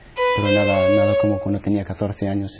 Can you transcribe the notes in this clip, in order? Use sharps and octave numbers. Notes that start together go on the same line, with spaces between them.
B4
C5
C#5